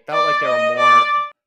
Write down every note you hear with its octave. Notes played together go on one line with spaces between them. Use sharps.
D5
D#5
D5